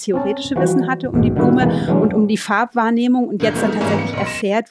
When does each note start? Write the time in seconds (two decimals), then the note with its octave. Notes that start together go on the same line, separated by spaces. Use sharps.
0.14 C4 C#4 A5
0.56 E3 F3 G3 F#4
1.14 A1 G#2 B2
1.36 A#2 D3 D#3 G3 E4 F#4
1.61 C3 E3 G#3 A#3 B3
1.88 E3 F#3 G#3 C#4 D4
3.40 D2 A#2 G6
3.54 F3 G#3 A3 B3 D#4 E4
3.81 G#2 E3 G3 A#3 C#4 E4
3.95 B3 C#7
4.13 B1 C6
4.26 A#6 E7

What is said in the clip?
theoretische Wissen hatte um die Blume und um die Farbwahrnehmung und jetzt dann tatsächlich erfährt,